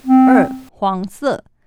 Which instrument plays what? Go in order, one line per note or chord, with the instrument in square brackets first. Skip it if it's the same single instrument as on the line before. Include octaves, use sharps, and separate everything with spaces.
[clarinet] C4